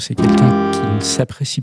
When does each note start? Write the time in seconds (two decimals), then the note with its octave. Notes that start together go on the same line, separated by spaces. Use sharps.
0.18 F#2 E3 G#3 C#4 F4 G4